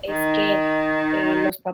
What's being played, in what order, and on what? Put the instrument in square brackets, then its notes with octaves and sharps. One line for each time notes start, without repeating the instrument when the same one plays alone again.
[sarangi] D#3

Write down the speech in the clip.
es que eh, los,